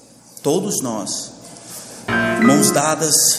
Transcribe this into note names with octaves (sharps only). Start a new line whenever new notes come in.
A#1 F#3 F4 E5 G6
G#3 D#6 B6